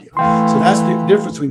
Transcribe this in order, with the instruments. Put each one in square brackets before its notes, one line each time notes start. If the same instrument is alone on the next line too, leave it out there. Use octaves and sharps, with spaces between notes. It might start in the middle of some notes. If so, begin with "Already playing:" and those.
[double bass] E3 A3 [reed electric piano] F5 G5 C6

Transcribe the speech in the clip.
you. So that's the difference between